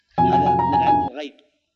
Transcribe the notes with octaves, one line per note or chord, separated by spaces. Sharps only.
F2 C3 F#3 G#5
G#5
G#5
A#5
G#5
G#5